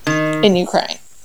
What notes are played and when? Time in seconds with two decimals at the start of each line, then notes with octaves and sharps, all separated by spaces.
0.07 D#3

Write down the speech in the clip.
in Ukraine.